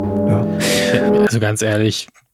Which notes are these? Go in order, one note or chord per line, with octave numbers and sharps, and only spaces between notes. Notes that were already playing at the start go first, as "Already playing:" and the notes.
Already playing: G2 G#3
E3
B3
G#3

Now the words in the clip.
Ja. Also ganz ehrlich,